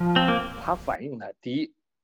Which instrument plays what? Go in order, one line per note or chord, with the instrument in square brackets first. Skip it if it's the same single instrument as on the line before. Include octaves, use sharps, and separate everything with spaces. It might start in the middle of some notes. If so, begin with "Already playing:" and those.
Already playing: [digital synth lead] F3
[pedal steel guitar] C4
A#3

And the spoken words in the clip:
啊，它反映的第一，